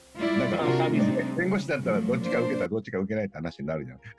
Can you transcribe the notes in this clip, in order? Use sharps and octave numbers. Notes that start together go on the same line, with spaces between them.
G3 G#3 E4 F4 D5
C3 C4 D4 F4 F#4 A#4
C3 G3 A3 C4 D4 D#4
C#3
F3 F#3 A3
A#3 D4 C5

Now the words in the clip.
なんまあ、か、サービス。弁護士だったらどっちか受けたらどっちか受けないって話になるじゃん。